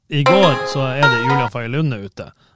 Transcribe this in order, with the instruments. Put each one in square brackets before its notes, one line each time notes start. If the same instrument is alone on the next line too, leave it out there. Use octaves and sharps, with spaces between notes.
[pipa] C4
G#4
A#4
B3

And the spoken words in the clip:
I går så er det Julian Faye Lunde ute.